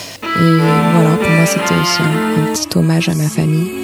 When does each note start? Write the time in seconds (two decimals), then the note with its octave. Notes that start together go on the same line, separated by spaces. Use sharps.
0.22 E4
0.59 D3 A3
1.20 G3
1.58 F3 F4
2.11 A3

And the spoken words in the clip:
et voilà, pour moi, c'était aussi un, petit hommage à ma famille.